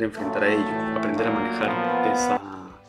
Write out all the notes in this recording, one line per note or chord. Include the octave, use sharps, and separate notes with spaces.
A#2 F#3 A3
A2 E3
A#2 F#3 A#3
A#2 F3 B3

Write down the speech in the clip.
a enfrentar a ello, aprender a manejar ese